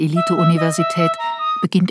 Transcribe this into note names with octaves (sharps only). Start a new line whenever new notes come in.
E5
E5
D#5
E5
E5
A#5
D#6